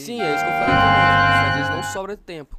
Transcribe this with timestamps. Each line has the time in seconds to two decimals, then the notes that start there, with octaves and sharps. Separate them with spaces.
0.19 D#2 F5 G5
0.68 G1 C4 C#4 G#5 F#6